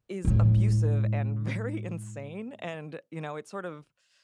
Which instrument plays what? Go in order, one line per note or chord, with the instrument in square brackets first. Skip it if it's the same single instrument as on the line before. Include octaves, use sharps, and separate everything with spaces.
[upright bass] A2 G#3